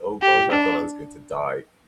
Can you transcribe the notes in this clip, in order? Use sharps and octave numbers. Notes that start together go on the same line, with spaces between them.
G4
D4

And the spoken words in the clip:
Oh gosh, I thought I was going to die.